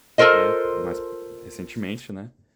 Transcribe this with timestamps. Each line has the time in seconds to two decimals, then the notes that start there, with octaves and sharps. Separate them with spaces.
0.18 F4 A4 A#4 C5 D#5